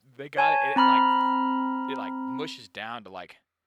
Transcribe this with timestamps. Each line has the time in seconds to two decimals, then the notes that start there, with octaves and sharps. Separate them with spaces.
0.37 C#5 G#5 A5
0.76 C4 A#5 B5 F6